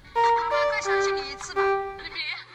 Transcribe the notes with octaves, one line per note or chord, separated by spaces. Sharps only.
A#4
D5
G4
G4